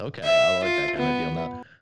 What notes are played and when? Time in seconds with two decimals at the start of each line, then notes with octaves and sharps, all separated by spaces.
0.24 E5
0.64 F4
0.98 B3